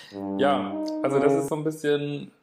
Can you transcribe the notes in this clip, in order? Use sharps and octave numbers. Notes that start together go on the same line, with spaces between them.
G2
D#4
C#3